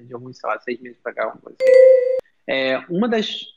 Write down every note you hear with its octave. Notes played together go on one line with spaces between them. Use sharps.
C5
B4
C5